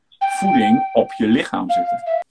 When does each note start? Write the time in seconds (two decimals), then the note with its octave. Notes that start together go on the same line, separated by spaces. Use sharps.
0.21 G5
1.69 F5
2.06 E5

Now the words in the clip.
voeding op je lichaam zitten.